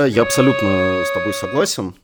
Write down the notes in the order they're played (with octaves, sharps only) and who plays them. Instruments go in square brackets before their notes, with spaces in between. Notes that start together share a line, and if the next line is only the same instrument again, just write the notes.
[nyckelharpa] C#5 D#6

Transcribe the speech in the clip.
Я, я абсолютно с тобой согласен.